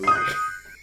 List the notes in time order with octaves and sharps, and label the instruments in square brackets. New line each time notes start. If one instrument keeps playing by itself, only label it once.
[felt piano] C7
D#6
G6
F#6